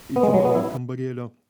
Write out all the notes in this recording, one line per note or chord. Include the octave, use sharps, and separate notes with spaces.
B3
G#3
F#3
B3
E4